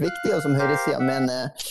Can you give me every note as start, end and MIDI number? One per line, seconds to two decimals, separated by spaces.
0.05 0.57 77
0.05 0.57 90
0.59 0.91 67
0.59 0.91 70
0.59 0.91 72
0.59 0.91 77
0.99 1.25 76
0.99 1.25 78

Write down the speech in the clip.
viktig, og som høyresida mener